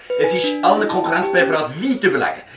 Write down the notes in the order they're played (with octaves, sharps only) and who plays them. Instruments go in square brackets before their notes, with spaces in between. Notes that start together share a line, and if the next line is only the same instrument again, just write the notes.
[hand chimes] B4
G#5
D4
D#5
E4
A5
G5
G4
C#4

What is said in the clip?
Es ist allen Konkurrenzpräparaten weit überlegen.